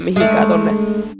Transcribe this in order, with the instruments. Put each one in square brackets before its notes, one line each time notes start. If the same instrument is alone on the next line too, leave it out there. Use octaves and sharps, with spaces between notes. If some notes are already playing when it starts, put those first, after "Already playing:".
[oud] G#3 A3